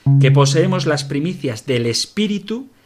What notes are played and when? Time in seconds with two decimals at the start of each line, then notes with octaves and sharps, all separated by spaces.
0.06 C#3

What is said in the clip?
que poseemos las primicias del Espíritu,